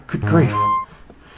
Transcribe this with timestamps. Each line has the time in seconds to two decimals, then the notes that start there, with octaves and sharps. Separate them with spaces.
0.22 G#2
0.53 C6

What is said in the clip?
good grief.